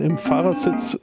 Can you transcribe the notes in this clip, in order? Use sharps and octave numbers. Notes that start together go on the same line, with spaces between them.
A3
C4
D4
D4
C4
A#3